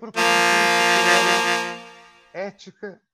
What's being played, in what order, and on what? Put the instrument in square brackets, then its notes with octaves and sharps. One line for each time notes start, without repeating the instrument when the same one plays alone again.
[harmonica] F3 A#3